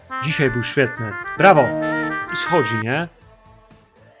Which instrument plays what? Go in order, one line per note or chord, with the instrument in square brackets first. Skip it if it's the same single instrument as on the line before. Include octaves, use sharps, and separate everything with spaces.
[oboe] C4
D4
D4
D#4
F4
G4
[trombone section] D#3 A#3 D#4 [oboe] A4
[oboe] A#4
A4
A#4
A4
G4
F4
D#4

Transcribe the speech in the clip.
dzisiaj był świetny. Brawo! I schodzi, nie?